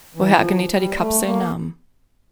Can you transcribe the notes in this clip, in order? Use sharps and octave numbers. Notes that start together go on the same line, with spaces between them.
E3
F3
G3
A3
A#3